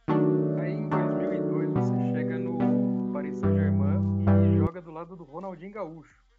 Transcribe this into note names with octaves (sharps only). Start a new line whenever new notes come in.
D#3 F#3 A3 D4
D#3 F#3 A3 D4
B2 G3 B3
B2 G3 B3
G2 E3 G3
G2 E3 G3